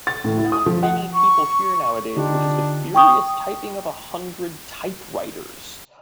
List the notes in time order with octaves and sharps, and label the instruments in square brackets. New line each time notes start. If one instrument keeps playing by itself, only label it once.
[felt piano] A6
A2
E4
D#6
F3
F#5
[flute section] C#6
[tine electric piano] D3 F4 [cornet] D4 [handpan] D#4 G4
[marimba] G5 C#6 D#6